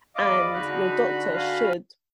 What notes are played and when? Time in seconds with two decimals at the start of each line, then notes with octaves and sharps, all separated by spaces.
0.16 E2 D5 D#5 F5 B5 D6
0.54 D3 D#4 F#4 G#4 B5 F#6
1.31 F5 G#5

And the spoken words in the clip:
and your doctor should